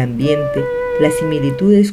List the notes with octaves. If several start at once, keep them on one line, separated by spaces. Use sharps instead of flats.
D5
B4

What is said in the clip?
ambiente las similitudes